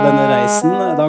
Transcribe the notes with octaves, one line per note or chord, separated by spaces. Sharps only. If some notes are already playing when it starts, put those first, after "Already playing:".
Already playing: G#3
B3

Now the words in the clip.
denne reisen. Da